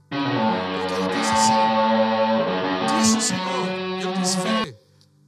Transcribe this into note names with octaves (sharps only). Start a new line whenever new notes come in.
C#3
B2
A2
F#2
F#2
A2
E2
F#2
F#2
A2
A3
B3
F#3
F#3
F#3
A3